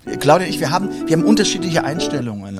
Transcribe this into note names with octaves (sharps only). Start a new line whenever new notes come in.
D2 F#4
D3 B3
D2 F#4
E4
D3 B3 D4
F#4
A2 E4
F#4
E4
A3 D4 F#4 A4 D5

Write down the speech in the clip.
Claudia und ich, wir haben wir haben unterschiedliche Einstellungen.